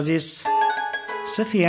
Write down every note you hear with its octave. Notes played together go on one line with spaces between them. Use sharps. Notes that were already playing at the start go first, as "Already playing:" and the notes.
D4 G#4 A5
G#5
F#5
G#5
G#5
A3 E4 G#4 B4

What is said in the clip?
zis să fie